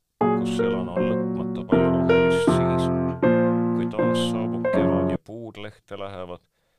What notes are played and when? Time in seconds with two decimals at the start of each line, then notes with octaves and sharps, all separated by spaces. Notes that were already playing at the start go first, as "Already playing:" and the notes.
0.21 A#2 F#3 G#4
0.59 A#4
0.96 A#2 F#3 C5
1.72 F2 C3 F3 A#4
2.09 A#4
2.47 F2 C3 F3
3.22 A#2 F3 C5
3.99 A#2 F3 C5
4.65 C5
4.73 F#2 C#3 F3 C#5